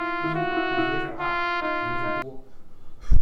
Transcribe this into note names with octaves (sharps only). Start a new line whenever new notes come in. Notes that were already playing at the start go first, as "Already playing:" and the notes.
Already playing: E4 F4
E4
F4 F#4
F4
E4
F4
E4
F4
D#4 F4
D#4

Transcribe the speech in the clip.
一，嗯一个是二，一个是多。